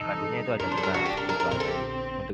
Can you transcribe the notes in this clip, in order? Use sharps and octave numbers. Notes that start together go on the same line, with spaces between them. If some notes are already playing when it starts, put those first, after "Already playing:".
Already playing: D#4 A4
D4 A#4
C5
A4
A#4
F#4
D4 G4
A#4
A#4
A#4
C4 A#4
A4
G4